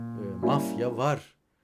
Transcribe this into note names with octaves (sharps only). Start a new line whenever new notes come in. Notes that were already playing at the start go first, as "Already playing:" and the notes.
Already playing: A#2
G3 A#3 C#4 E4 G4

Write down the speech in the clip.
mafya var,